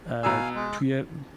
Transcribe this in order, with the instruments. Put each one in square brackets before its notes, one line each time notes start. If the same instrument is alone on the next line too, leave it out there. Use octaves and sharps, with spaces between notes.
[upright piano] B2 A#5 E6 [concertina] F5 G#5
[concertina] G#3